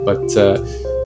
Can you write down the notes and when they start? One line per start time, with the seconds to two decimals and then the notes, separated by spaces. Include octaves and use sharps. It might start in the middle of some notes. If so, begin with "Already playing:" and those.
Already playing: C2 C3 D#3 G4 F5
0.23 F4
0.38 G4
0.54 C2 A#2 G#4
0.85 C5